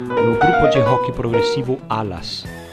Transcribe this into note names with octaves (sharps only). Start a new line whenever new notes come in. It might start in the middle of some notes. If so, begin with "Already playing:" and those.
Already playing: B2
B4
A#4
F#5
F5
D#5
C#5
B4
A#4